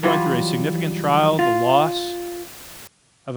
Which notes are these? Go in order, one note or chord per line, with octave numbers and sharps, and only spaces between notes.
E3 F#3 G3 F4
F4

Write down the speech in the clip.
going through a significant trial, the loss of